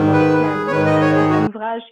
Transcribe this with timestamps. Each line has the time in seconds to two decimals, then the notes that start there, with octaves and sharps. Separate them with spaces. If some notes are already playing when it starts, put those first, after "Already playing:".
Already playing: G#2 D#3
0.13 B4
0.42 G#4
0.67 C#5
0.71 G#2 D#3 B4
0.86 D#5
1.01 C#5
1.16 G#4
1.30 F#4